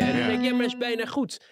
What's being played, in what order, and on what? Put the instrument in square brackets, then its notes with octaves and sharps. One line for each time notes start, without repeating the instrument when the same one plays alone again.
[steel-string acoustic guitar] B3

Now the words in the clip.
En dan ja. zei ik, ja, maar dat is bijna goed.